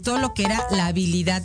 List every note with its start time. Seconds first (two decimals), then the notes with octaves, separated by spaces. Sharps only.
0.16 A4
0.45 A4
0.59 B3
0.73 E4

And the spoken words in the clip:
todo lo que era la habilidad